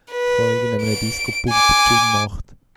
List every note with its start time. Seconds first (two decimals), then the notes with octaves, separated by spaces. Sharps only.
0.12 B4
0.82 D7
1.49 G#5 D6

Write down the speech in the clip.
von irgendeinem Disco-Pumper-Gym macht,